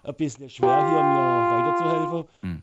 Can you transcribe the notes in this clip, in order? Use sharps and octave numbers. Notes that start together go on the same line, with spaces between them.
F4 G4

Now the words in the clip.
ein bisschen schwer, hier mir weiterzuhelfen, Hm.